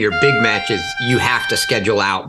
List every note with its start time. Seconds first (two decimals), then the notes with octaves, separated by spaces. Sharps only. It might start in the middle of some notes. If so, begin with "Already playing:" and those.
0.11 F5
0.53 G5
0.96 G5
1.39 G5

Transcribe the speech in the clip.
your big matches you have to schedule out.